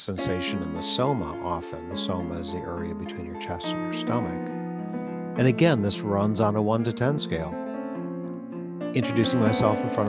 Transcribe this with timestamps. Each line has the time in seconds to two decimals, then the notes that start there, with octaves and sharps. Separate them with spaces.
0.18 C#4 F4
0.47 G#3
0.76 A4
1.05 F4
1.33 F4
1.62 A4
1.91 G#3 C#4
2.20 F4
2.48 A4
2.77 G#3
3.06 F4
3.34 A4
3.64 F3 D#4
3.92 A#3
4.07 B3
4.21 F3
4.49 F3
4.79 G#2
4.93 B3
5.07 F3
5.36 G#2 A3
5.65 F3
5.94 F3
6.22 G#2
6.51 G#2
6.80 A#3
7.08 F3 A3
7.37 A3
7.52 C4
7.66 A3
7.74 C#4
7.95 F3
8.24 A#2
8.52 F3
8.81 A#2 D4
9.02 C#4
9.10 F3
9.24 C4
9.39 A3
9.46 B3
9.67 A3 D4